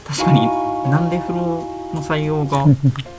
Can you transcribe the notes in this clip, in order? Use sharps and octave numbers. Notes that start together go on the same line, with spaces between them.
D#4 E4 F#4 F5 G#5 C#6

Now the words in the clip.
確かになんでフローの採用が？